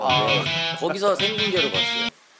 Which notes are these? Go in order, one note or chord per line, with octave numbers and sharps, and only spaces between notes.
D3
D3
E3
G3
G3
A3
A#3